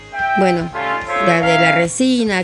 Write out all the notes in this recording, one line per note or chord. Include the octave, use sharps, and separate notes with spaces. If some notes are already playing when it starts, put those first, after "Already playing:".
E5 G5
G3 A3 C#4 F4
F4 A4 C5 C#5 E5
C#4 A#4 E5 F5